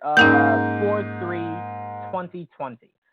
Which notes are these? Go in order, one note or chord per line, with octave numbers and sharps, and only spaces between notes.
G#2 A#3 C#4 D#4 G5 G6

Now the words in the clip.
uh, four three 2020.